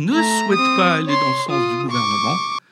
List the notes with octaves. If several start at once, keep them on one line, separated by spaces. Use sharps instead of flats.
A3 A#5
C4 D#6
C#5 C6
F4 D#6
C#6 D6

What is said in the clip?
ne souhaite pas aller dans le sens du gouvernement,